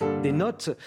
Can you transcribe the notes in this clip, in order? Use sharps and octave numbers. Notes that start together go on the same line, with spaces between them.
G2 D3 G3 A#3 D4 A4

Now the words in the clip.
des, notes